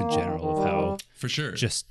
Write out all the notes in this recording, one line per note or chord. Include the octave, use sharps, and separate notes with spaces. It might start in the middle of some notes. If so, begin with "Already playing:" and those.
Already playing: A#3
D#3
D#3
D#3
G3
D#3